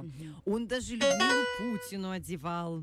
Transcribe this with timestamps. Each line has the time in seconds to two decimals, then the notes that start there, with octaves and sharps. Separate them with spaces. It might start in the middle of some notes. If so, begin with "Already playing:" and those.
1.01 C#4
1.11 F5
1.20 F#4
1.30 B4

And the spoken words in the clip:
Угу. Он даже Людмилу Путину одевал.